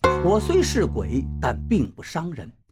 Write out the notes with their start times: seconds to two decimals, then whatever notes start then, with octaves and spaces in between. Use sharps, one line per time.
0.04 D2 F#4 C5